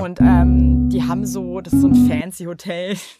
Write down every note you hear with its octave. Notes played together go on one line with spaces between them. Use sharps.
C#2 C#3 B3
F#2 C#3 C#4
B3